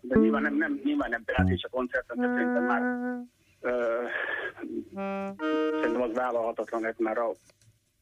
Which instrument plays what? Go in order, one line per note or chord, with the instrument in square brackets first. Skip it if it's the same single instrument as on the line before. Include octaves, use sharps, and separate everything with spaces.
[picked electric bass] A3
F#2
[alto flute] B3
[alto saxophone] G3
[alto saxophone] D#4 [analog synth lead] A#4
[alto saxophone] D#4